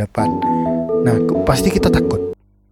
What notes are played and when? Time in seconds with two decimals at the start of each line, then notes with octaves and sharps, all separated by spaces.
0.19 E2 A5
0.31 F#2
0.42 E2 A5
0.66 E2 E5
0.89 E2 A4
1.11 E2 A4
1.35 F#2 E5
1.58 F#2 A4
1.80 E2 A4
2.04 F#2 A4